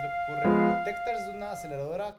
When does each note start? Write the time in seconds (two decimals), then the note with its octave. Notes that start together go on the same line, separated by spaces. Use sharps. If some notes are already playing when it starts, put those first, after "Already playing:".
Already playing: F5
0.44 F3 G#3 B3